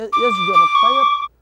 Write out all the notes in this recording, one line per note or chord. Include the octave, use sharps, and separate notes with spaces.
D6
D6
D6
C#6
D6